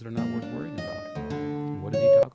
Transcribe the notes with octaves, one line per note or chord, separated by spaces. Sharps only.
A#3
D4
D#5
D2
D3
C#5